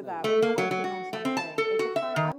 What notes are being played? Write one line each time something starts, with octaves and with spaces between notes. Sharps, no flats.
A3
A#3
F#3
F#3
F#4
A3
C4
A5
A4
F#4
E5
D#3